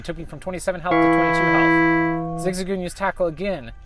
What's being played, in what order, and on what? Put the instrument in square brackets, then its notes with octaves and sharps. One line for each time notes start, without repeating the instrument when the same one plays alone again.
[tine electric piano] E3 F5 C#6 [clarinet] E4